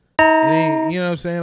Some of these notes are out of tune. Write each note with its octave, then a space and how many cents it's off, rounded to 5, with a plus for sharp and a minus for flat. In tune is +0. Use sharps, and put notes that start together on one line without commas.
D#4 +40 A#5 -15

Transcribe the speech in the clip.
it ain't. You know what I'm saying?